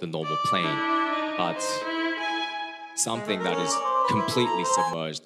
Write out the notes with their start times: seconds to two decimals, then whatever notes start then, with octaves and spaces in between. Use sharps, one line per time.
0.23 D5
0.59 D4 E4
1.11 D#4
1.55 C5
1.84 E4
2.20 G#5
3.14 G#3
3.26 A3
3.39 A#4
3.51 C#4
3.71 D5
3.84 C5
4.03 B4
4.16 E4
4.32 A4
4.44 A#5
4.63 C5
4.77 G#5